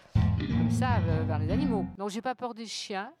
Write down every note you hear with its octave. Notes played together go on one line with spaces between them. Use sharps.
E2 G#2
C3 F#3 D4
F2 A2 E3 A#3
F#2 A2 E3 A3
G2 B2
F1 F#3 C4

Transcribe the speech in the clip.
Comme ça, euh, vers les animaux. Donc j'ai pas peur des chiens.